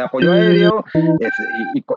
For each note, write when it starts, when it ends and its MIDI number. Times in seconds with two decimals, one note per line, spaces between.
0.22 0.70 53
0.22 0.70 91
0.95 1.17 52
0.95 1.17 63
1.25 1.73 79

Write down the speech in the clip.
de apoyo aéreo y,